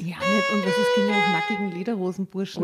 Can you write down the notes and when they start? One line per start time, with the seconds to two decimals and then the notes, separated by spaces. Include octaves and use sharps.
0.21 C#5
0.65 B4
1.10 G#4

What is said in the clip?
ja, nicht. Und was ist gegen einen knackigen Lederhosenburschen?